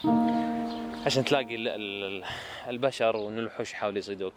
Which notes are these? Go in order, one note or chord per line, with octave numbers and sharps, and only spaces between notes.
A#3 D#4